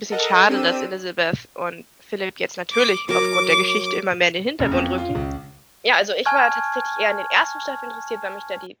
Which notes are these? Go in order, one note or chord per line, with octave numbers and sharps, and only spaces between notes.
A4 A#4 D#5 F#5
C4 D4 G4 E6 D#7
D6
F#3 A#4 D6
F#1
F2
F4
C#2
G#5 A5 C#6 F6 F#6 G#6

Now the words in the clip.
bisschen schade, dass Elizabeth und Philip jetzt natürlich aufgrund der Geschichte immer mehr in den Hintergrund rücken. Ja, also ich war tatsächlich eher in den ersten Staffeln interessiert, weil mich da die